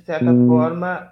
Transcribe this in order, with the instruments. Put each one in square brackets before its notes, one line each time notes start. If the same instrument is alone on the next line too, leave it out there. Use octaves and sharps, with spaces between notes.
[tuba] B2